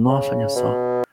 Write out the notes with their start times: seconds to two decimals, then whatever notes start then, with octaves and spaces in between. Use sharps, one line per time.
0.08 C#3
0.56 B2